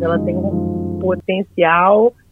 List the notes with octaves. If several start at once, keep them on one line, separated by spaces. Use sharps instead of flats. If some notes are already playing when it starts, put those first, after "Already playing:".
Already playing: F#2
F3 G#3 D#4
F#2
F3 G#3 D#4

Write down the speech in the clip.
ela tem um potencial.